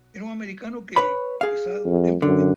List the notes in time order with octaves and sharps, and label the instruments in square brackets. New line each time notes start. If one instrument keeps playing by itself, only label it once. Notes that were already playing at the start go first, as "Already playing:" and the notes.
[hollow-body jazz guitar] B4 C#5 B5
G#4 F5
[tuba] F2
[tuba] F#2 [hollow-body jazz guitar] D3